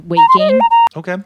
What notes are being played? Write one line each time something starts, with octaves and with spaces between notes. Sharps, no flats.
A#5
C6
D#5
C5
A#5
A#5